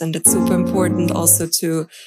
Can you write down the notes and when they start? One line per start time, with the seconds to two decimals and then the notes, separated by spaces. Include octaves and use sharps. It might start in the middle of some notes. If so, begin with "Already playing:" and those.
0.26 F2 F3 A#3 C#4 G#4
0.73 G#2 F#3 B3 D#4